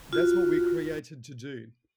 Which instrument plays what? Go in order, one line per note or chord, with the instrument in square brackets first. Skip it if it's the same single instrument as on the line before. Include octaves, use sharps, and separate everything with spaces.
[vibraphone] F4 F#4